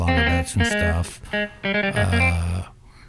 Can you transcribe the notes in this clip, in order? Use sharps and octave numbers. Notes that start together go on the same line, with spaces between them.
C4
A#3
C4
A#3
G#3
G#3
G3
G#3
G3
G#3
A#3
C4